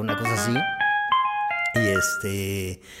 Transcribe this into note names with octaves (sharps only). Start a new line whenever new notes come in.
D4
F#4
G#3
G5
G#5
C6
G#5
F5
D#5
F6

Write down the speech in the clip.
una cosa así. Y este,